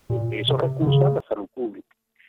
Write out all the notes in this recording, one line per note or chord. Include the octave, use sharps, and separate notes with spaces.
A#2
C3
D3
C#3